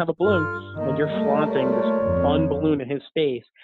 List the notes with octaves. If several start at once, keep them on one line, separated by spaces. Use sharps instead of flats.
G2 F4 A4 F6
D#3 A#3 D#5
G3 A3 A#3
F4 A#4 C#5 D5
G1 F2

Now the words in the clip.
have a balloon when you're flaunting this fun balloon in his face,